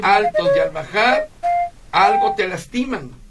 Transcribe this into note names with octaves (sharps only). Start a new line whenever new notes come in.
G5
F5
D#5
C#5
D#5
F5
F5
G5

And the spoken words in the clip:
altos y al bajar algo te lastiman